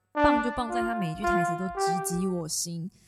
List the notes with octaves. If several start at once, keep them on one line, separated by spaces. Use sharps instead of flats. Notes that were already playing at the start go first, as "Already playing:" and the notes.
D4
F4
F4
G4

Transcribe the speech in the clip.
棒就棒在它每一句台词都直击我心，